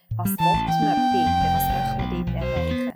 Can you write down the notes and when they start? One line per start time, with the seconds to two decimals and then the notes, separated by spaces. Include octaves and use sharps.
0.11 A2
0.25 G3
0.39 E3 A5
0.53 A1
0.68 E3 G5
0.82 D4
0.97 B3
1.11 G2
1.26 F2
1.40 F1
1.55 C3
1.69 F1
1.84 A2
1.99 B1
2.13 F3
2.27 B1
2.41 B2 C5
2.56 E2
2.71 B3